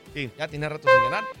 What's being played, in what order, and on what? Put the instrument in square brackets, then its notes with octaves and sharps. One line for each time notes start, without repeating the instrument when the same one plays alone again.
[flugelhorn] C5